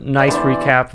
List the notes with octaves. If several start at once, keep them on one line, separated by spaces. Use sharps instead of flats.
D5
E3 B3 D4 C5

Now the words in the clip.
nice recap